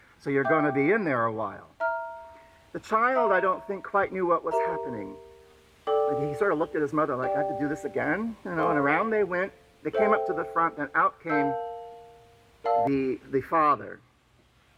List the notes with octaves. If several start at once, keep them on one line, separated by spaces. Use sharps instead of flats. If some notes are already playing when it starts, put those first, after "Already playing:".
E5 G5 D6 G6
E5 A#5 F6
E5 A#5 E6
G4 A#4 E5 A#5
A4 D5 G5 D6
G4 D5 G5
A4 C5 F5 C6
A4 C5 E5 G5
A#4 F5 A5 E6 G6
A#4 D5 F5 A5 E6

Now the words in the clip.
So you're going to be in there a while. The child, I don't think, quite knew what was happening. He sort of looked at his mother like, I have to do this again? You know, and around they went. They came up to the front, and out came the, the father.